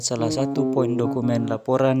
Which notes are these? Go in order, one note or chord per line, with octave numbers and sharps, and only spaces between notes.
D#3
C#3
C3
A#2
A#2
C#3
C#3